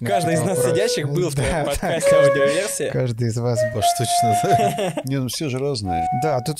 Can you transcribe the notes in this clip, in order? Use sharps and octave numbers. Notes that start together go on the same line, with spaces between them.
F5
F5
D#5
B4
C#5
D#5
F5
F5
F#5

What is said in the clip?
на Каждый этот из нас вопрос. сидящих был в твоем да, подкасте каждый- аудиоверсия. Каждый из вас был. Поштучно, да? Не, ну все же разные. Да, тут